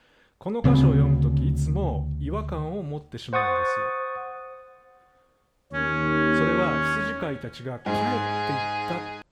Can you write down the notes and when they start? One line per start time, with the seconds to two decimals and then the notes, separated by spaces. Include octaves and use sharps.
0.64 D2 C#3 C4
3.33 C5 F#5 C#6 D#6 A6
5.72 D#2 C#4
7.86 G#2 G#4